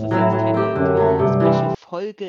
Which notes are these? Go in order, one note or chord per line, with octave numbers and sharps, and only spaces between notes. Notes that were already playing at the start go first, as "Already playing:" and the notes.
Already playing: A2
F#3 C4 E4
F#3
C4 G4
F#2 D3
F#3 A3
G2 C3
E3 G3 C4